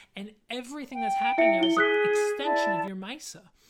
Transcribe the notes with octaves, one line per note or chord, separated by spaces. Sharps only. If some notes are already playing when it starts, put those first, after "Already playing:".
G5
E4 E5 C#7
E4 G7
G#4 D#6 F#6 B6
E4 D5 A5